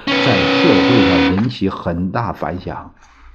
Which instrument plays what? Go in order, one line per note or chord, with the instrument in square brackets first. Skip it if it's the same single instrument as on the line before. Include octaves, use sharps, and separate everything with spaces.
[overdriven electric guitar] B3 C#4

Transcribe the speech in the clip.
在社会上引起很大反响，